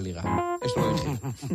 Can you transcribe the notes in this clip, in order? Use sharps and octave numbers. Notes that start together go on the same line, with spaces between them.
F2 G#2 F4 G#5 B5 C6
F4
B4
D2 D#3 F#3 C5 B5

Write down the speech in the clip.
Liga. Esto lo dije.